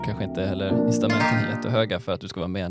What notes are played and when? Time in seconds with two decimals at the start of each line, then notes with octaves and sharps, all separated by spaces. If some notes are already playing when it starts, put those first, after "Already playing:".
Already playing: D2 C3 F3 A#4
0.69 A#2 F3 A#3 D4
1.10 F4
1.20 D#4 G4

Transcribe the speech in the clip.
kanske inte heller incitamenten är jättehöga för att du ska vara med